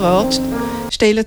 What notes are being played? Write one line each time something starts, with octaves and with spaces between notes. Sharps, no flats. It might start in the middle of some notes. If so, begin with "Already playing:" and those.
Already playing: F2 C3 D#3 D4
C4
A#3